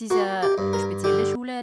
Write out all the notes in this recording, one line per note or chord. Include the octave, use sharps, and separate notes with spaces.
A#3 F#4
G4
G2
A#4
D3 G4